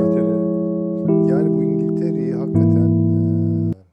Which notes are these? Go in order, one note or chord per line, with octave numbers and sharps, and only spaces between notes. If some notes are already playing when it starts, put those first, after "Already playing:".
Already playing: F3 G#3 E4 G#4 C#5
E3 G#3 E4 G4
G#2 E3 A#3 E4